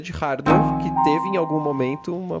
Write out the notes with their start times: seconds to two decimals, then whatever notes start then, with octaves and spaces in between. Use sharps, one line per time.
0.46 B1 D#3 F3 C4 G#5
0.96 G5 A#5 C6